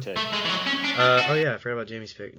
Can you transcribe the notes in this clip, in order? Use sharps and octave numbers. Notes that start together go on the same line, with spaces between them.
A3
G#3
E3
F#3
C#4
D4
D4
F#4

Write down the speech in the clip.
take? Uh, oh yeah, I forgot about Jamie's pick.